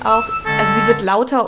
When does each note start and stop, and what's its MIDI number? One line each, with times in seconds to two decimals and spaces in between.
0.08 0.38 88
0.46 0.96 50
0.46 0.96 56
0.46 0.96 61
0.46 0.96 69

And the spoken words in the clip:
auch, also sie wird lauter